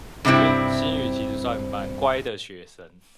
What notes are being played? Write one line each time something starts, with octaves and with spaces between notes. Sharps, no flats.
G2 C3 G3 C4 E4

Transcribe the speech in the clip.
觉得新宇其实算蛮乖的学生。